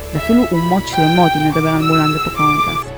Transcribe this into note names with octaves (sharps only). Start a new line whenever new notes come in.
E5
B5
G5
D6
E6
D6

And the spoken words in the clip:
ואפילו אומות שלמות, אם נדבר על מולן ופוקהונטס.